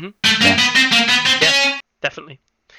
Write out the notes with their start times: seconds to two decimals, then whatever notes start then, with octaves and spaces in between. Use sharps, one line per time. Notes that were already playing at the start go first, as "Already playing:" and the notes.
0.25 A3
0.41 A#3
0.59 B3
0.75 C4
0.92 A#3
1.09 B3
1.26 C4
1.43 C#4